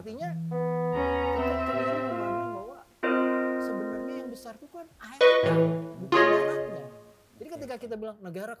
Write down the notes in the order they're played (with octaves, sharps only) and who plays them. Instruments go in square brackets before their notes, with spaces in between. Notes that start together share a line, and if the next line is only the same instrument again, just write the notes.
[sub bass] E3
[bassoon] B3
[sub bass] D#2 [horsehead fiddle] C#4 A#5
[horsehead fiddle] C4 E5
[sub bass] A2 [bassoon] C3
[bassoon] F4
[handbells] C4 F4 A#4 C5 D#5
[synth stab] B4 D#5 C#6
A2 E3
F4 G#4 C#5 D#5